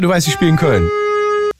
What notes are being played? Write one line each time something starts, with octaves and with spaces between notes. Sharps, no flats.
G4
G#4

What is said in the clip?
Du weißt, ich spiele in Köln.